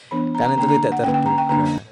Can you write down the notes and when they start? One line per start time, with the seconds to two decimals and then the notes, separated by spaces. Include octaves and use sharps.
0.11 E3 B3 D4 B5
0.35 A#5
0.46 A#5
0.57 D3 A#3 D4 A#5
0.68 A#5
0.92 F#5
1.03 C#4 G5
1.06 D3 A#3
1.14 G5
1.26 A#5
1.38 G5
1.49 D3 A#3 D4 A#5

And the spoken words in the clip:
Kan itu tidak terduga. Nah,